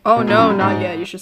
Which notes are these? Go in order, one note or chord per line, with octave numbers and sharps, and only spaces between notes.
B2
A#2
F#2
G3
G#2